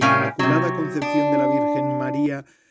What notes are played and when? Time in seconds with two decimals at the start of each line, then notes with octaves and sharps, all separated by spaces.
0.01 A2 G3 C#4 A#4 F5 G#5
0.39 C3 F#3
1.02 D4